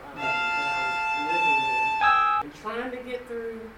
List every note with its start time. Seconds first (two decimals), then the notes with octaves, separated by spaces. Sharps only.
0.17 F5 A5
1.28 A5
2.01 G5 G#5 D#6 E6